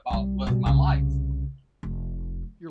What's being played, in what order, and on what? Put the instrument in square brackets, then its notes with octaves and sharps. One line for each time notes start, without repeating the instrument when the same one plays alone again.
[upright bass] C2 G3
B2 G3
C2 C#3
F1